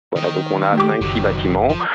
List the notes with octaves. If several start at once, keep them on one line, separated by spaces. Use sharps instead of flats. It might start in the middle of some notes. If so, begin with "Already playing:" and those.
D#3 D#5
G4 D6
F#1 D#3 F#3
F3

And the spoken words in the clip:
Voilà, donc on a mm-hmm. cinq, six bâtiments